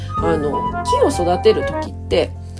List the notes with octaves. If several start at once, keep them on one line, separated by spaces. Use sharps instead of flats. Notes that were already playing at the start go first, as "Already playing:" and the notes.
D#6
G#4
D5
B5
F4
B5
D5
G5
G5
G4
C#5
D#4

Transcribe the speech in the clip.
あの木を育てる時って